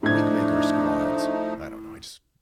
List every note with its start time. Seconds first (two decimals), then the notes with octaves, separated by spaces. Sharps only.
0.03 A2 F3 A3 D4 D#4 G#6